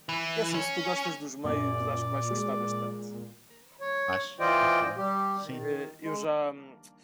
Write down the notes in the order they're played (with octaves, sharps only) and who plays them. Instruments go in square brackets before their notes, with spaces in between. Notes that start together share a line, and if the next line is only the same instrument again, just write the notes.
[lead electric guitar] E3
C#4
[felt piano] F#2 [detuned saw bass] A#2 [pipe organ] D5
[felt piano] G#3
[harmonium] C#5
E3 F4 C5 D5 D#5 G5
G3 G4
D#3
G#3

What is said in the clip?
É assim, se tu gostas dos meios, acho que vais gostar bastante. Acho, ok. Sim. Eh, Eu já, hum,